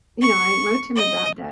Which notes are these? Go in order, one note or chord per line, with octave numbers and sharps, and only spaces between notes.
C#6
D#5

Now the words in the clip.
you know, I wrote to him about that.